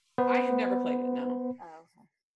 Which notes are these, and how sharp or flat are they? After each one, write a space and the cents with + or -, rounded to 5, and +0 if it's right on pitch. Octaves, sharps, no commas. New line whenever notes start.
B3 +0 C5 -25 B5 -5